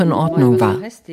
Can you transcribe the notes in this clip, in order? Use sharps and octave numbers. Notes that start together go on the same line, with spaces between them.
D4
E4
E5
F#4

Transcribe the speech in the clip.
in Ordnung war.